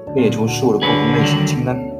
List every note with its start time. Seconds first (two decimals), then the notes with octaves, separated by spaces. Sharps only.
0.18 A#2
0.82 D3 G#4 B4 C#5
1.21 D#3 F#3 G3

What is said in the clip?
列出事物的不同类型清单。